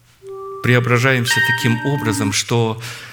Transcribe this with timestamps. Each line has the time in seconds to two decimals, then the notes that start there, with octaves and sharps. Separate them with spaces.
0.22 G4
1.28 A#5 G6
1.60 D4
2.11 C#4